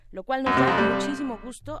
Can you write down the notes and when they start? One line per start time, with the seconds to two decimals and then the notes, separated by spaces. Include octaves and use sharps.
0.46 F#2
0.57 C3
0.67 F2
0.78 G3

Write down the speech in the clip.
lo cual nos da muchísimo gusto.